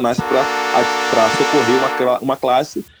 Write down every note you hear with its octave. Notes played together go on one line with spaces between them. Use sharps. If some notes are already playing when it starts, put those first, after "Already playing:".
A#3 D4 F#4 A4